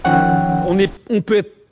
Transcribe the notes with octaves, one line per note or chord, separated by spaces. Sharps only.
D#3 F3 C#4 C#5 F#5 G5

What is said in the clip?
on, est, on peut être